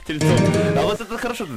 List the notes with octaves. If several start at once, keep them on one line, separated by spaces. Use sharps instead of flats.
D#3
A#2
G3
E3
G#3